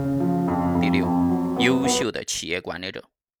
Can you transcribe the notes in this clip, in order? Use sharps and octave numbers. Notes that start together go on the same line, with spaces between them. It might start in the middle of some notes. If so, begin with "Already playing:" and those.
Already playing: C#3
F3
F2
F2
F2
F#3
B3
B3